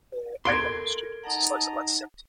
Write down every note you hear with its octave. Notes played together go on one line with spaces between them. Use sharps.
A4 A#4 C6 G#6 D7 G7
D#4 D#5 F#5 A5 A#5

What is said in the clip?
the A level students. It's like something like seventy